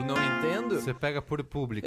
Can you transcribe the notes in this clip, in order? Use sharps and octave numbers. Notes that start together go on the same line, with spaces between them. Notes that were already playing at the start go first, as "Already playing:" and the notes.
Already playing: C4
A#2 F4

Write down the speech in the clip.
o Não Entendo, Você pega por público.